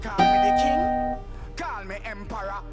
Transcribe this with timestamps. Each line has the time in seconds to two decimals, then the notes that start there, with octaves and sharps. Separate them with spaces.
0.18 B3 D#5 G5